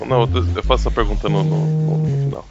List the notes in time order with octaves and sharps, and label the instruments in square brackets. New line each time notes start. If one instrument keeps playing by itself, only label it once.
[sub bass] C3
F2
G#1
D#1
D#3
C#3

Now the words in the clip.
Não, eu faço essa pergunta no, no, no- no final.